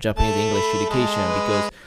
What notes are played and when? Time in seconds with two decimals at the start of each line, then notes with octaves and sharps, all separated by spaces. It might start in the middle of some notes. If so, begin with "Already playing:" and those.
0.16 A3 A5
0.53 B5
0.89 G#3 A5
1.26 B4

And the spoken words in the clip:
Japanese English education because